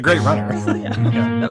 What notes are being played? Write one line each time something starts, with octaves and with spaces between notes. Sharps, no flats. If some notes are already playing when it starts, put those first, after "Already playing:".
G#2
A#2
A#3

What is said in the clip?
great runner. yeah. Yeah. That